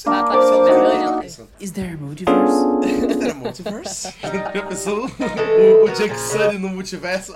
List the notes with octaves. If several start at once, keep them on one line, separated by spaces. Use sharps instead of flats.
A#3 D4
A#4 C5 D6
D#4 F#4
B3 C#4 D4 F4 G#4 A4
G3 D#4
D#4 F4
E3 G#3 A3 A4
B3 F#4 A#4
A#2 C#3 F3
C#3 G#3 D#5